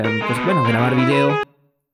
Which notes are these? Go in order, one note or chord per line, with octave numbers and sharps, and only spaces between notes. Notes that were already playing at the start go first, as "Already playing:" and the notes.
A#4
G#3
B2
C5
A#3
C#3
E4
B4
G#4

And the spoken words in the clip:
pues bueno, grabar video,